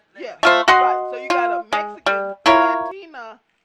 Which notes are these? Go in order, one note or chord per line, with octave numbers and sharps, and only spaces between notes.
A3 F4 C5
F#4 D#5 F#5 C6
F4
G#3
G3
E4 F4 A#4 C#5